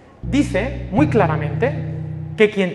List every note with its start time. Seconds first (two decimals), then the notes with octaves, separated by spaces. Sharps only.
0.23 B1
0.96 F#2 B2 D#3 E3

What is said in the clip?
dice muy claramente que quien